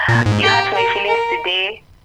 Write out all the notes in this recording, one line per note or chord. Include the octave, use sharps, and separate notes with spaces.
A#2
G#2
G4
A#4
A#4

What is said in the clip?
you hurt my feelings today.